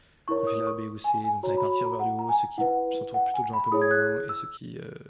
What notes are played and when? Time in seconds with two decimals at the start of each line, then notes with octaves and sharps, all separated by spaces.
0.28 E4 A#4 C#5 C#6
0.47 D#6
0.67 C#6
1.04 G#5
1.24 G#5
1.43 F#4 C#5 A#5
1.57 B5
1.72 B5
1.85 A#5
2.00 F#5
2.19 A#5
2.29 G#5
2.58 E4 B4 F#5
3.14 F#5
3.34 G#5
3.53 B5
3.72 E4 G#4 C#5 D#6
3.82 G#6
3.91 F#6
4.29 E6